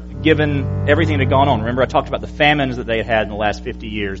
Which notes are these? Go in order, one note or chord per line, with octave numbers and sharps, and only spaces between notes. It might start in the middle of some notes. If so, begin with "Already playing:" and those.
G2 D3